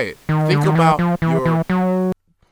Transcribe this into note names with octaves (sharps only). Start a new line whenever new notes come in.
D#3
D3
D#3
E3
F3
E3
E3
F#3